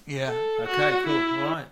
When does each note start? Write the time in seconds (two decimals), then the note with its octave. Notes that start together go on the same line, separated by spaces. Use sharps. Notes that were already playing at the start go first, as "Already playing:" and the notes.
0.28 A4
0.67 F#4
1.07 E4